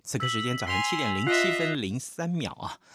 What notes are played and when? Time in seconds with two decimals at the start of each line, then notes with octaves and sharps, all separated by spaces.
0.20 E6 B6 F#7
0.67 G#5 C6 B6 F7
1.27 F4 D#5 E5 F#6 C7